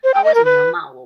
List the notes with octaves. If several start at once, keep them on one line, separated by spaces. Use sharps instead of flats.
C5
G5
D#5
A#4
B4